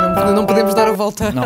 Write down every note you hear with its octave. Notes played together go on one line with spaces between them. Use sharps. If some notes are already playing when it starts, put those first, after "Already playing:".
Already playing: E4 E6
G3
G3
A4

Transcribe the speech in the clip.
Não, não. não podemos dar a volta não.